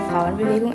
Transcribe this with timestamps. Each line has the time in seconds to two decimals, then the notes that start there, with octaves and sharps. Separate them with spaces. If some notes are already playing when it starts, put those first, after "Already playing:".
Already playing: E4 G4
0.09 F3 C4
0.26 F2
0.42 D3 A3 C4